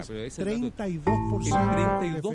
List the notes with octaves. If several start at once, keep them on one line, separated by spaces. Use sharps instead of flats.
G#1 A2 E4 G4 A5
G3 C4 C5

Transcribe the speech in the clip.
Ah, pero ese es el dato. 32%. El en 32%.